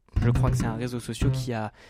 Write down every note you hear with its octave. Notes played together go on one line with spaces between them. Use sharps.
A2
A#2
C3
C3
D3
C3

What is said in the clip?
je crois que c'est un réseau social qui a